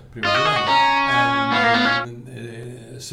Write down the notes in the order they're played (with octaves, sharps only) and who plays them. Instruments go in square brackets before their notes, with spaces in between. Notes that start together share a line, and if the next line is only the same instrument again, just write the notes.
[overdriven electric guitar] F4 [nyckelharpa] D#5
[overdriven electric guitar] F#4
G#4
F#4
[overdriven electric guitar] C#4 [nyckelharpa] A#5
[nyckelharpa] G#5
[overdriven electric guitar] B3 [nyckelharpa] F5
[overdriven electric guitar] A#3
B3
C#4